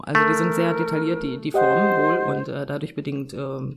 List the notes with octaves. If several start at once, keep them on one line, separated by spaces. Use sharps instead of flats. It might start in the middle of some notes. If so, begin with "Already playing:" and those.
A3 A#4
G4 C5 D#5 F#5